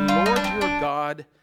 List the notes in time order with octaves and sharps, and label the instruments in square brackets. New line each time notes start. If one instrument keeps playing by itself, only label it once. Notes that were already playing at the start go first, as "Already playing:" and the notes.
Already playing: [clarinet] G3
[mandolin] F4
D#4
D4
C4
D4